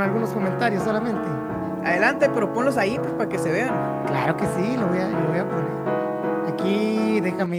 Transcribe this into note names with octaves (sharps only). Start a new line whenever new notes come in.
C#2 C#3 F#3
C#2 C#3 F#3
D#2 D#3 A3
D#2 D#3 A3
F#2 D#3 A3 C#4 E4
F#2 D#3 A3 C#4 E4
C#3 E3 A3 C#4
C#3 E3 A3 C#4
E2 C#3 E3 B3
E2 C#3 E3 B3
C#2 C#3 G#3 D#4 F#4
C#2 C#3 G#3 D#4 F#4
E2 C#3 E3 A3
E2 C#3 E3 A3
C#3 F#3 A3 E4 B4
C#3 F#3 A3 E4 B4
E3 G#3 D#4 F#4 B4
E3 G#3 D#4 F#4 B4
A2 F#3 B3 E4 A4
A2 F#3 B3 E4 A4
F#3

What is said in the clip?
algunos comentarios solamente. Adelante, pero ponlos ahí, pues, para que se vean. Claro que sí, lo voy a, lo voy a poner. Aquí, déjame